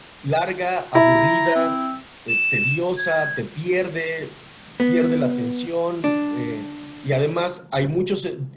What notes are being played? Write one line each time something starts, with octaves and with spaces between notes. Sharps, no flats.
E4 A#5
C4
E7
G#6
B3
D4